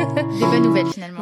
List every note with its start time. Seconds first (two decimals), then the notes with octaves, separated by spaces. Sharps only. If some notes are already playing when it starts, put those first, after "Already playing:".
Already playing: A#2 C#3 C#4 E4 A#4 C#5
0.42 C#3 F3 C#4 E4 A#4 C#5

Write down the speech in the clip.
Des bonnes nouvelles finalement.